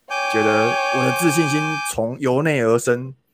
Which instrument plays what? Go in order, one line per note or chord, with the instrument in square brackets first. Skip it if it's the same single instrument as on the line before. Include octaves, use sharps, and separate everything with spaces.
[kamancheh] C#5 G5 [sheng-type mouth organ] G#5 D6 G6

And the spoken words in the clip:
觉得我的自信心从由内而生，